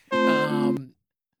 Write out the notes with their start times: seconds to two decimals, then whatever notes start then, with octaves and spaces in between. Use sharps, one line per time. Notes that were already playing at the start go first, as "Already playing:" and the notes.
0.12 A3 C4 F4 C5
0.49 A3 C4 F4